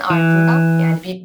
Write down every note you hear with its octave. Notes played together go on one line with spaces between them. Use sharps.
E3